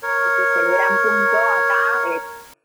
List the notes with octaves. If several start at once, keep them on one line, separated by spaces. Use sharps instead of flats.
A#4 C#5